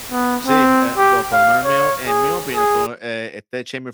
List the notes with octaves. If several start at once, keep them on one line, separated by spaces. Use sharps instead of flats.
B3
C4
G4
F5
C#5
G#4
G#4